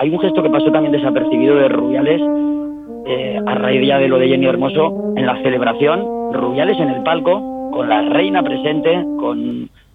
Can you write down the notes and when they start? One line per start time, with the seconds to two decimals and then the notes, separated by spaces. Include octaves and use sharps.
0.13 D#4
0.82 D4
1.16 D#4
1.51 D4
2.19 D4
2.88 A#3
3.23 G#3
3.92 F3
4.61 G3
4.96 G#3
5.30 C4
5.64 A#3
6.33 C4
7.02 C4
7.71 D4
8.40 C4
8.74 D4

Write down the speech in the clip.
un gesto que pasó también desapercibido de Rubiales eh, a raíz ya de lo de Jenny Hermoso en la celebración. Rubiales en el palco, con la reina presente, con,